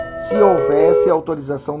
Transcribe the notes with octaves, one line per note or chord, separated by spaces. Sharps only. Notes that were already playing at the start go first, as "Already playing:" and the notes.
Already playing: E5
B4
C#5
G#4
G#4
B4